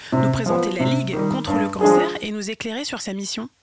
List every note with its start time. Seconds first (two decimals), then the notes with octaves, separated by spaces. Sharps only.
0.12 C3
0.46 F3 B3
0.80 C3
1.13 D#3 G3
1.47 G2
1.81 F3 G#3 D4 G#4